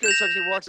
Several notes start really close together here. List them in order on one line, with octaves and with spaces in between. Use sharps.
E7 G6 F7 A#6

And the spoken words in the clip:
girl he talks to, he walks